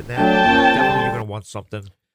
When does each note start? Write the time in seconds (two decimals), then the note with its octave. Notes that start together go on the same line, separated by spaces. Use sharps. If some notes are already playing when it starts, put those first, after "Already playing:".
0.17 F#3 A3 D4 G5 A5
0.46 F3 A#3 C#4
0.76 D3 G3 C4